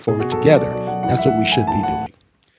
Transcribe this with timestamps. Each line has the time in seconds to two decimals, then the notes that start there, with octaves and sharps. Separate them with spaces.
0.08 B2 G#4
0.20 B2 F#4
0.32 A4
0.40 F#3
0.56 B2 D5
0.72 F#3 D5
0.87 F#3 F#5
1.03 E3 F#5
1.19 A2 E5
1.27 F#5
1.35 E3
1.51 A2 G#5
1.67 E3 A5
1.83 A2 F#5